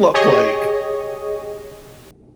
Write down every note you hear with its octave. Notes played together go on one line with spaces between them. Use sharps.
G4 G#4 C#5 D#5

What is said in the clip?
look like?